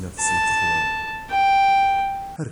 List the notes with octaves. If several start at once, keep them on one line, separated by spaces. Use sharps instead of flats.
A5
G5